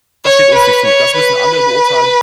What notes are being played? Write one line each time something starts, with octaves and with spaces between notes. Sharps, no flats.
C#5
B4
C#5
B4